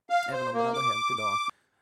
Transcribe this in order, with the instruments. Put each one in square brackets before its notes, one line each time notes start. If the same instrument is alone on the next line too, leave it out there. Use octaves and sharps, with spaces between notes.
[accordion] F5
C5
A#3
D6
D6